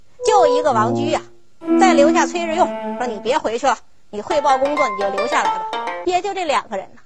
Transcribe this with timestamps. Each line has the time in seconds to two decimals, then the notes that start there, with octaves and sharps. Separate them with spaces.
0.21 B4
0.71 A#2
1.64 B3 E4
2.35 A3
4.31 A4
4.49 C4
4.65 D3
4.77 C6
5.01 C4
5.18 D5
5.32 A#3
5.45 A4
5.73 A#3
5.87 F3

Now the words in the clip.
就一个王居呀，再留下崔日用。说你别回去了，你汇报工作你就留下来吧。也就这两个人呢，